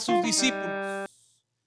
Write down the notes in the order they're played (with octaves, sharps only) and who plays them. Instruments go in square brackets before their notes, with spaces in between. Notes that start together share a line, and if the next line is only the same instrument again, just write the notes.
[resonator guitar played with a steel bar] F4
D#4
[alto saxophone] G3